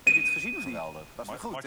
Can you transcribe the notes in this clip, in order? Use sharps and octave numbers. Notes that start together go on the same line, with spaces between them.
D#7